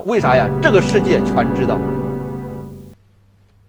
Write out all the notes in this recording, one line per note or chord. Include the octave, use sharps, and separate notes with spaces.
F#1 D2 A#2 C#3 G3 B3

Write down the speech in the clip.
为啥呀？这个世界全知道。